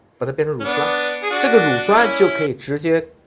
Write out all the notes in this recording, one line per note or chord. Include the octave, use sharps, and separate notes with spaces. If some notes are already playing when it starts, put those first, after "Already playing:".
C#4
B3 D4
G#4
D4 F#4
D4
C#4 E4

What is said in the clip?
把它变成乳酸，这个乳酸就可以直接